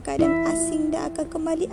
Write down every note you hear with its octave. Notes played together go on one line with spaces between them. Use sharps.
E4 E5